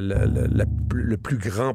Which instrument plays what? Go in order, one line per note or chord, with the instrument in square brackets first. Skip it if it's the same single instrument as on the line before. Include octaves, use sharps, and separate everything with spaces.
[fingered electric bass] D2 G#2 B2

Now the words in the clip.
la- la- la- le plus grand